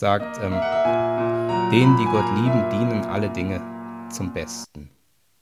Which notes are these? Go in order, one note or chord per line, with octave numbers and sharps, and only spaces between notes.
A#3 D#5
A#3 E5
F#5
E5
A#2 G#5
A#2
F#3 A#5
A#2 B5
G#5
A#3 A#5
A#2 E5